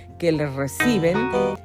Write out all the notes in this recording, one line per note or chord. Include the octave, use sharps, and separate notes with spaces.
D3 D#4 A4 B4
F#4 A#5 D#6
D#3 G3 A#3 B3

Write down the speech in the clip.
que le reciben,